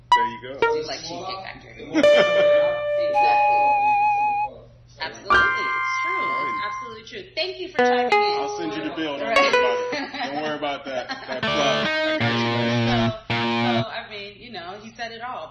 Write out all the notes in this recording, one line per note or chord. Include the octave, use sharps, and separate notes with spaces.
B5
A#4
D5
G#5
C6 D6 F6 G6
B3
G#4
C#5
B4
A3 D5
D#4
A#2
A#2